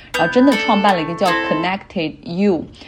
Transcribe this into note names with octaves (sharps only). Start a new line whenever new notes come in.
B3 G6
D4 A4
A3
C4 E4 A4